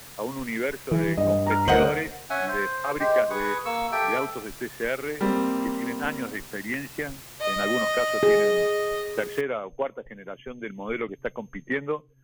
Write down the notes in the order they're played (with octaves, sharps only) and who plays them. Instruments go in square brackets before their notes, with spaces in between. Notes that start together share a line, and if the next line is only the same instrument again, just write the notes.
[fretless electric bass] E3
[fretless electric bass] G2 [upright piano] D#5
[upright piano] A#5 F6
[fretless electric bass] D2 [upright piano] A#4 F#7 [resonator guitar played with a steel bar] C5 D#5 F#5
[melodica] C#4 E5 F#5 G#5
C5
G#3 G4 C5
G#4 B4 C#6
A#3 C#6 E6
G4 A4 E5 G5
[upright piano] G3 A#3 C4
[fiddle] D#5
[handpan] G#4